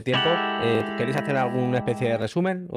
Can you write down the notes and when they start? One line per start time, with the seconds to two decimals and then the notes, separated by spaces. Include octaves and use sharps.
0.14 G#3 E4 G4 A4 F#5